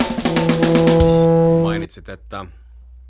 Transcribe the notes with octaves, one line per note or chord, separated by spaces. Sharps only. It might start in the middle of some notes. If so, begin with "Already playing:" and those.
E3
E3